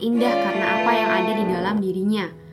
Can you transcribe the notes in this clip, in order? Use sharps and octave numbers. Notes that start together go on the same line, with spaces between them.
C#4 F4 D5
A3
A#1 C#3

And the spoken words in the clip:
indah karena apa yang ada di dalam dirinya